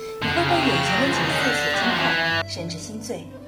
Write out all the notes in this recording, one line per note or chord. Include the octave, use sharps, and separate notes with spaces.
D3
C#3
C3
C#3
F#3
F3
E3
D#3
D3
G3
F#3
F3
E3